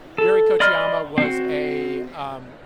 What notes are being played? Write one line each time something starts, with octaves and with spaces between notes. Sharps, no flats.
A4
D5 D#5 B5 C6 F6
C4 F#4